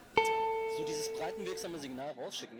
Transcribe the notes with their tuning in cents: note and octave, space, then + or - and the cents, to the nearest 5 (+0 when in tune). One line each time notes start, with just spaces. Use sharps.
A4 +20